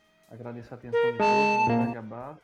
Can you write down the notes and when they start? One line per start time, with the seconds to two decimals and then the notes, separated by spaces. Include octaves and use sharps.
0.93 A#4
1.20 G#3 A5
1.67 A#2 A#3